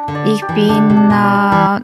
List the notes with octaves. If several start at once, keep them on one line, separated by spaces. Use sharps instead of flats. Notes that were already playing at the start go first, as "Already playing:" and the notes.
Already playing: D4
D3
D5
G4
E3
D3 D4
C3
D4
B2
D5
E3 D4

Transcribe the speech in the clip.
Ich bin äh,